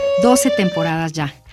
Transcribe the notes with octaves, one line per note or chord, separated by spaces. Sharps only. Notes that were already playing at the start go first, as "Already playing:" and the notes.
Already playing: C#5
D5